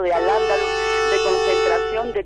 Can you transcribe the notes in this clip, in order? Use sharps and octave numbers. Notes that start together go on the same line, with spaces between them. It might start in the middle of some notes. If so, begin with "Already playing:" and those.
F#4 G4 A4